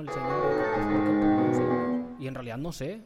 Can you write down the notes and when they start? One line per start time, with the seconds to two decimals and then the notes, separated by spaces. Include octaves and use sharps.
0.08 E3 G#4
0.24 E3
0.30 F#4
0.40 A2
0.51 D#4
0.57 A2
0.64 A4
0.73 G#2 G#4
0.89 D#3
1.05 G#2
1.22 D#3
1.38 B2
1.54 E2
1.70 E2